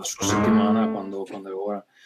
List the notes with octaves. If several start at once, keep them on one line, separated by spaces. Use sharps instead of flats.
G2
G#2
G#3
A3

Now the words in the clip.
la, sua, settimana quando, quando è ora.